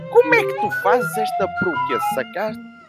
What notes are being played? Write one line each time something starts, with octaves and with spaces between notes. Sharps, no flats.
D#4
G4
G#5
F#6
B4
F6
F#5
F5
F6
B5
E6
G#5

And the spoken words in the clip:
Como é que tu fazes esta proquê? Sacaste?